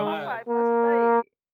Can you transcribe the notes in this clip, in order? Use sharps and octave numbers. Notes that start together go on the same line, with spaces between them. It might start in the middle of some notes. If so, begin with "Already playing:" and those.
Already playing: G#3
A#3